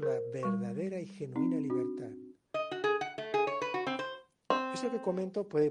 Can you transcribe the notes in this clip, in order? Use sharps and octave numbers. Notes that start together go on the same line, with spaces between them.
A#4 C5
G3 C#6
C4 D#4
D4 F#4
D#5
F#4
G#4
F#5
A3
G#4
C#5
B4
F#4
C4
C5
C4